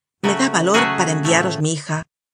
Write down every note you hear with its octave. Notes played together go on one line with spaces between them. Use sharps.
C#3 F#3 A3
C#3 F#3 A3 F#4 G#4
A2 F3 A3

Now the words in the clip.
me da valor para enviaros mi hija